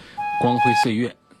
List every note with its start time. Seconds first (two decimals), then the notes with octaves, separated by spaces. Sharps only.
0.18 G#5
0.57 G#5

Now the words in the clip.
光辉岁月，